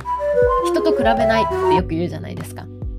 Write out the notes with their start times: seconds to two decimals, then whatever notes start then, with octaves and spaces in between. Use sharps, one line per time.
0.05 B5
0.19 D5
0.35 B4
0.48 C6
0.62 F4
0.77 G#4
0.91 C#5
1.03 G5
1.18 E5
1.34 B5
1.50 F#4
1.64 A#5